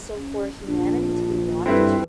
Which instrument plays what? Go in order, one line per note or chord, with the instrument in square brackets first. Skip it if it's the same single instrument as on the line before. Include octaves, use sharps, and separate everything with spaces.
[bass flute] C#4
[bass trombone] A#1 [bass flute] D4
[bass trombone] G2 [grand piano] C4 E4 B4 [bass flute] A4